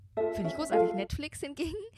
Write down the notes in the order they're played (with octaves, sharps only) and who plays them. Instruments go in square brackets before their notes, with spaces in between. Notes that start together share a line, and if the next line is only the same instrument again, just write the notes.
[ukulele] A4 E5
F4
C#4 E5
F4 A4 F5